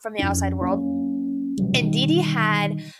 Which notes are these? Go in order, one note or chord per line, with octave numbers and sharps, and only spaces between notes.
F2 C#4
F#3 A#3 C#4
B2 E3 F#3 G3
B2 D3 D#3 G3